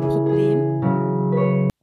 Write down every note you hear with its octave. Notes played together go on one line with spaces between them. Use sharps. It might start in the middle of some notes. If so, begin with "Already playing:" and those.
Already playing: C#3 E3 G#4
G#4
C#3 F#3
B4 C#5